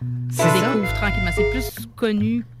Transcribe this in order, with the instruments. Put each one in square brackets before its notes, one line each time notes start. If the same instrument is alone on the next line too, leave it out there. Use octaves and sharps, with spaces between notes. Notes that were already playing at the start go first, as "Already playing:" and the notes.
[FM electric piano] B2
[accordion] D4 A4 B4 [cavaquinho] E4 [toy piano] F#4 C6
[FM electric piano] G#1 C7 [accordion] F5
[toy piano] G#4 E5 A#5